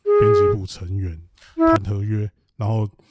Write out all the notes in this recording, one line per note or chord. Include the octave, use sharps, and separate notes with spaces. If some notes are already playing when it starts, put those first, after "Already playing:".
G#4
E4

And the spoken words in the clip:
编辑部成员谈合约，然后